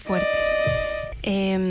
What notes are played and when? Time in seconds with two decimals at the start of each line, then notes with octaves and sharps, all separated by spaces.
0.10 D5 D#5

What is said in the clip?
fuertes.